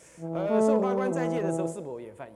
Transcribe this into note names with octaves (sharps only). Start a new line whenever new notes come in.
E3
A3
G3
E3
E3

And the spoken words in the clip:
呃，受八关斋戒的时候是否也犯？